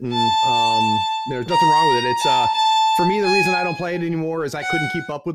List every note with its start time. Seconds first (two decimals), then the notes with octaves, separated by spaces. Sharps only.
0.13 A5
1.51 A#5
2.20 A5
2.54 A5
3.23 G#5
4.61 F#5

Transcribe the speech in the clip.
And um, there's nothing wrong with it. It's uh for me the reason I don't play it anymore is I couldn't keep up with